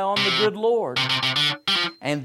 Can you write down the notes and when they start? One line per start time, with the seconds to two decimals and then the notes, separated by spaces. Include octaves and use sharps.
0.17 C3
0.97 C3
1.10 C3
1.23 C3
1.36 D3
1.68 G3
1.76 F3